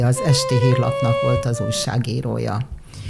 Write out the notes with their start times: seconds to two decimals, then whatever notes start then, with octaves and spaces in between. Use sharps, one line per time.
0.16 C5
0.27 B4
0.39 C5
0.50 B4
0.61 B4
0.72 C5
0.83 C#5
1.49 D5